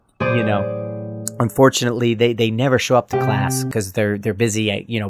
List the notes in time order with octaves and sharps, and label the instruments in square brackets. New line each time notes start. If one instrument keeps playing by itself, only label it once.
[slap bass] A2 E3 F#3 [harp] G#4 C5 D5
[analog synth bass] C3 [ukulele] G4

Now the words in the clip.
you know unfortunately they, they never show up to class because they're they're busy at, you know